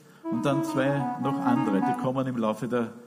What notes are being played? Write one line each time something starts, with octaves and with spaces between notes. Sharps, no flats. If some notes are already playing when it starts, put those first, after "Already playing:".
E4
D#4
E4
D#4
C#4
B3
C#4
C#4
D#4
C#4
B3